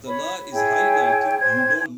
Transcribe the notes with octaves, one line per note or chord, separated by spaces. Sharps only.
C#5 B5
E4 G#4 C#5 G5
C5 G#6